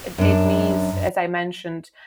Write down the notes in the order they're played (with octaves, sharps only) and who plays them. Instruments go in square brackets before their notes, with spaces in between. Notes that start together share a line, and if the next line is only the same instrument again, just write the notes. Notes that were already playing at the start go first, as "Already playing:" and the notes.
[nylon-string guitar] F#2 D4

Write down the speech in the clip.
It, it means, as I mentioned,